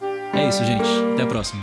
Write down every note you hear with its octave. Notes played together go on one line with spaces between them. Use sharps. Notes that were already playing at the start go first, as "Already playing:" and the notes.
Already playing: D4 G4
G3
A#3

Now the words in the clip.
É isso, gente. Até a próxima.